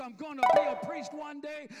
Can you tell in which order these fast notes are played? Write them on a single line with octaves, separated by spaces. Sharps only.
F#5 B5 E5 G5 D5